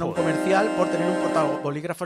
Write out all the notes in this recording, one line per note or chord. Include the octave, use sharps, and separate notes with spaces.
F3 G3 C4 D#4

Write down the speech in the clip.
a un comercial por tener un portabolígrafo